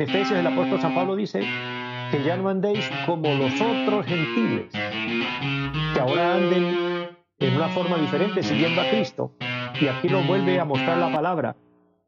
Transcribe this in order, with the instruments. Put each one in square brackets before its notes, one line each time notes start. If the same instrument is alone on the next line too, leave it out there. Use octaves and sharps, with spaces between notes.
[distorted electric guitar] C3
B2
C3
C#3
C#3
C3
C#3
C3
A#2
G#2
A2
A#2
C3
B2
C#3
D#3
F3
F#3
G#2
A2
A#2
B2
C3
B2
C3
C#3
C3